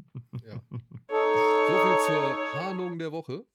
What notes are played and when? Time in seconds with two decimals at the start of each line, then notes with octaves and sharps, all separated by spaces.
1.11 D#4 A4 C#5